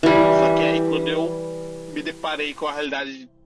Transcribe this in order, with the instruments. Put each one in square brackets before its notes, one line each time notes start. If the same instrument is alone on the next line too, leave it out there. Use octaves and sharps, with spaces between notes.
[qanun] E3 G3